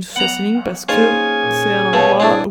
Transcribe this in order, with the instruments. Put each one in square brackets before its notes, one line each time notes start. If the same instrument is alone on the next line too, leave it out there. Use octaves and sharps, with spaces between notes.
[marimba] F#3 B3 [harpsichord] F#5 A#5
[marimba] A#3 D#4 D#5 [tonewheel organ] C#4 G#4 G#5 [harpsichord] F4 C5
[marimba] A#2
[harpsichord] B2 A3 [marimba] C#5 F5
[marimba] G3 E4 [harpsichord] C4 D4 [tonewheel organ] G#4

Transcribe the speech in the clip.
du social selling parce que c'est un endroit où